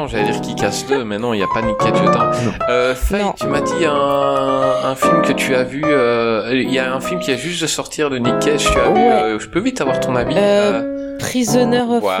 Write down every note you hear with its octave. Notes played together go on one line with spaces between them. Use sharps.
D3 F#3 B3 D#4 G#4 G#5
G4 G5
C6
B5
C5 C6
D3 F3 A#3 C#5 C#6
C#5 C#6
D5 D6
D#5 D#6
E5 E6
A#2 F3 G#3 C#4 D#5 D#6
C#5 C#6
C5 C6
B4 B5
C5 C6
C#5 C#6
D5 D6
D#5 D#6
D#5 D#6
D5 D6
D#5 D#6
F#3 A3 C4 D#4 D5 D6
D5 D6
F#3 B3 E4
D#5 D#6
D#3 G#3 C4 E4 E5 E6
D#5 D#6
C#5 C#6
G4 G5
F#4 F#5
C3 E3 G3 C4 E4 E5
D#4 D#5
C#4 C#5
D3 G3 C4 D#4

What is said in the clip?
non, j'allais dire qui casse deux, mais non, il n'y a pas Nick Cage Non. dedans. Non. Euh, Faye, Non. tu m'as dit un, un film que tu as vu, euh, il y a un film qui a juste de sortir de Nick Cage, tu as vu, Ouais. euh, je peux vite avoir ton avis, Euh, euh, Prisoner of Voilà.